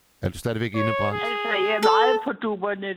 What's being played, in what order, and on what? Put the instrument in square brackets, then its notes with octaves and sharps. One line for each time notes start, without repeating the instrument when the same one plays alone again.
[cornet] C#5
G#4
[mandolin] A4